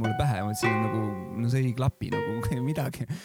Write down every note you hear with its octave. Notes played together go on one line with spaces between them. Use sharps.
F#5
F#4 G4 C5
A#4